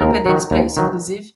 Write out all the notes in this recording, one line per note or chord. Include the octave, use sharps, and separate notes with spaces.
D#2 A#4
D#3 F#3
D#2
D#3 F#3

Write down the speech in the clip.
no pé deles pra isso, inclusive.